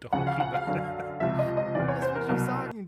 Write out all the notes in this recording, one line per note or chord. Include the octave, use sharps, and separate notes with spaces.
D2 C#3 F3 F#5
F5
F#5
F5
F#2 D3 F#3
C#2 C3 F3 E5
D#5
D#5
E2 C3 E3 D5
C#5
C5
A#4
C2 B2 F#3